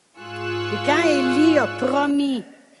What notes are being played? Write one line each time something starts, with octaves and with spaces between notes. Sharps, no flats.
G#2 F4 G#4 C#6 E6 F#6